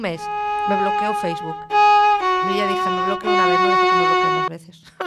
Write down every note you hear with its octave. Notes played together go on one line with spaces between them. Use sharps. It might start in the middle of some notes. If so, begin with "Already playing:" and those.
G#4
G#4
F#4
F#4